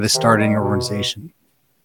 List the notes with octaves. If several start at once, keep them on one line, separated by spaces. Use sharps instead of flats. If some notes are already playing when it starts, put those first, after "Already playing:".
C3 D#3
D#3 G3
B2
B2